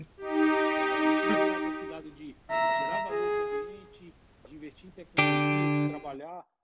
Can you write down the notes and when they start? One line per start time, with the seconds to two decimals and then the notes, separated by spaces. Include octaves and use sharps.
0.17 D#4 G4
2.51 E5 A#5
3.09 G#4
5.18 D3 D4 G4